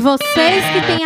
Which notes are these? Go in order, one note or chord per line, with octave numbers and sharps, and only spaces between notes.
D5
B3
A2
D#3
A#2